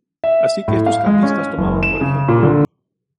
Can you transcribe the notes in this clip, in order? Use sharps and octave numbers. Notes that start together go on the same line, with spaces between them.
E5
A2
F5
G#3
C#4
F#1
E7
C#3
A#2
D3